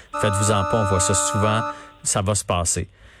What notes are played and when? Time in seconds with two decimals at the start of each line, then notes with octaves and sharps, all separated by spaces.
0.14 D4 D#6 E6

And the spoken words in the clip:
Faites-vous en pas, on voit ça souvent ça va se passer.